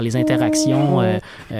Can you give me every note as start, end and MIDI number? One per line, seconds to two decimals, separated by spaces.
0.18 0.86 63
0.88 1.16 54